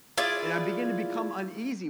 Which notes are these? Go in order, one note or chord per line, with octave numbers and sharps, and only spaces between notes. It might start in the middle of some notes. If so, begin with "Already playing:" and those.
E4 F4 G#4 D5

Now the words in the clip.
And I began to become uneasy.